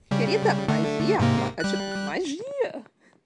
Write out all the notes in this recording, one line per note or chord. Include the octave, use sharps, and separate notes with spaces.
C#3 G3
D3 A3
G#2 C3 A#3
G3 F#6